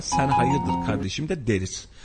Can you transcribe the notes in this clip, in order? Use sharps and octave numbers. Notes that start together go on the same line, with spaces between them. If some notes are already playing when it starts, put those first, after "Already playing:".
F2 G#5 B5
G#5 B5
F3
F#5 A#5
F2
F#5 A#5
C#3 F5